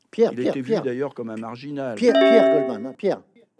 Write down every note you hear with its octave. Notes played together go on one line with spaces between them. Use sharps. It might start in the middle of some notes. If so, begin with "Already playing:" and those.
C#4
E5
G4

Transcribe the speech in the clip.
Pierre, il était vu d'ailleurs comme un marginal. Pierre, Pierre Goldman, hein, Pierre.